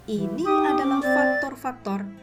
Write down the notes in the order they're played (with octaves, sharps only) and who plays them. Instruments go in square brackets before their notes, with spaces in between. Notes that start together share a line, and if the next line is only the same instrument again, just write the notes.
[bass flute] E3
[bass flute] D#4 [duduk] G4 [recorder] D#6
[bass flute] C#4 [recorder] D6
[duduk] C4 [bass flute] D5 [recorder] A6